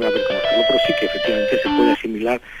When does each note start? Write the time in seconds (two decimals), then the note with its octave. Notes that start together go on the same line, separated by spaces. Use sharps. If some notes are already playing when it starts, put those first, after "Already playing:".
0.02 B4
0.17 C5
0.30 D5
0.45 E5
0.85 D5
1.25 C5
1.66 D4